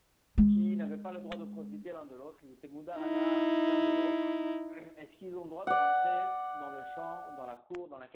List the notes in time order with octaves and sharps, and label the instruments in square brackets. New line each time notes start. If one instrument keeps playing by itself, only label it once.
[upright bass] G#3
[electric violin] D#4 E4
[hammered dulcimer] D5 F#5